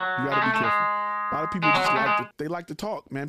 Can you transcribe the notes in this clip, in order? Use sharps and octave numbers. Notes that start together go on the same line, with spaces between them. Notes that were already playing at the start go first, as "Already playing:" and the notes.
Already playing: F#3
G#3
A3
A3
G#3
G#3
F#3
G#3
A3
G#3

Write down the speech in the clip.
You got to be careful. A lot of people just like to they like to talk, man.